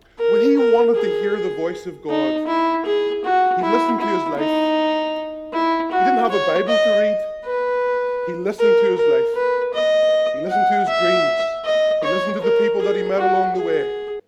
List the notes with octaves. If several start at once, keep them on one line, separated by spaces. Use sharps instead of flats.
A#4
A#4
G#4
D#4
E4
G#4
F#4
E4
E4
D#4
E4
F#4
C#5
D#5
B4
A#4
A#4
B4
D#5
F#5
E5
D#5
C#5
A#4
G#4
F#4
G#4